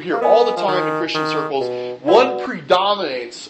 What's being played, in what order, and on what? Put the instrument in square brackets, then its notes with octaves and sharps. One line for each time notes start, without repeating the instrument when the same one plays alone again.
[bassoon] A#3
[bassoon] B3 [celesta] A#4 D#5 G#5
[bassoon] F3
D#3
D#3
B2
[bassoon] B2 [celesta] F#4 B4 D5 F#5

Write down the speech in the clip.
hear all the time in Christian circles. One predominates